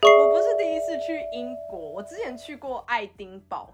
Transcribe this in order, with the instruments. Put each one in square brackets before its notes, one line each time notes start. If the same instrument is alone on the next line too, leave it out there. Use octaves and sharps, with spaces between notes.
[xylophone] G#4 C#6 C7 [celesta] D5 E5